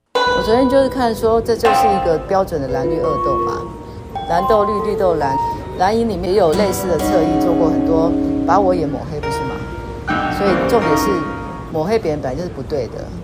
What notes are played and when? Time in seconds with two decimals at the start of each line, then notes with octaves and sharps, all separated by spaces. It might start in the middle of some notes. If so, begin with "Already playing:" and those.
0.15 B4
1.65 F3 C4
2.69 B4
2.84 F4
3.04 C#6
3.39 A#4
4.16 G5
4.38 C6
4.80 A4
5.21 A#5
6.52 E2 E3 G3
6.99 C#4 D#4 F#4 G#4
9.23 A#4
10.08 B1 D3 G5 F#6
10.45 C#3 E3 G3 A#3 C4
10.82 C#4 D#4 F4 A#4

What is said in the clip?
：“我昨天就是看说，这就是一个标准的蓝绿恶斗嘛，蓝豆绿，绿豆蓝，蓝营里面也有类似的侧翼做过很多，把我也抹黑，不是吗？所以重点是抹黑别人本来就是不对的，